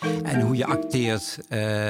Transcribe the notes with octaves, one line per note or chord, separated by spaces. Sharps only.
E3 G#3 D#4 A4 A#4 F5
G#3 A#3 G4 E5
D#4 E4 A#4 E5
G5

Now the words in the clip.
en hoe je acteert